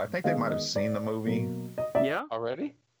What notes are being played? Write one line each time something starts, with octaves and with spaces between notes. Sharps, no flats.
D#3 G#3 B3 D#5 F5
D#5
D5
B2 F#3 A#3
D#5
D5 E5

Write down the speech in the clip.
I think they might have seen the movie. Yeah, Already?